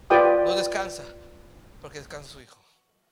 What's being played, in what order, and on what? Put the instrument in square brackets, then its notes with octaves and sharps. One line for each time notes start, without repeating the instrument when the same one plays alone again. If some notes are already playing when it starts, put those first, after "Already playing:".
[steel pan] F4 G4 B4 D5 G5 D#6